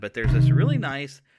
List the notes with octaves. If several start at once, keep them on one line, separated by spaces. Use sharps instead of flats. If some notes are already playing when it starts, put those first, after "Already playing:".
C3 D#3